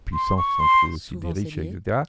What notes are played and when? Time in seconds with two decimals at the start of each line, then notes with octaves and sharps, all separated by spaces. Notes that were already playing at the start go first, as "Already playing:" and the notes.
0.13 C6
0.37 C#6
0.60 C6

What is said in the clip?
puissance, on trouve aussi Souvent, des riches, etc.